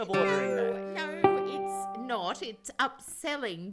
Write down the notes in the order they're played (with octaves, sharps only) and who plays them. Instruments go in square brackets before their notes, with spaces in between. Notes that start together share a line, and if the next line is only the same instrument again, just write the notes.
[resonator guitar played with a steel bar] G3
[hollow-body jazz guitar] G4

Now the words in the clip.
of ordering no, that. No, it's not. It's upselling